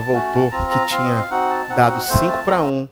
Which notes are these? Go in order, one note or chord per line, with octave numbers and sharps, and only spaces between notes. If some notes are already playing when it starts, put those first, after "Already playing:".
Already playing: A5
A3 C#4 F#4
C4 F4 A#5
A#5
C4 F4 F5
D#5
F5
C4 D#4 F#4 F#5
A5
C4 D#4 F#4 F#5
F#5
A3 C4 F4 C5
A5
A3 C4 F4 A#5